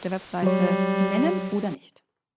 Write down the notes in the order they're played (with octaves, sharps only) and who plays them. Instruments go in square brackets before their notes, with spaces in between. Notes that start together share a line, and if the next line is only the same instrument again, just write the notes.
[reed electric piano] F#3 C#5 [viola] G3